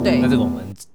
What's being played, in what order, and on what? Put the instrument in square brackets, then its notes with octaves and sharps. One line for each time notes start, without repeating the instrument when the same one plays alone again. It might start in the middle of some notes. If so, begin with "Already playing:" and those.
Already playing: [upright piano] F1 E2 B2 A3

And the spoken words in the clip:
对，那这个我们